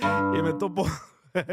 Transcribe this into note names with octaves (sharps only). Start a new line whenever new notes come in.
G2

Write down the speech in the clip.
y me topo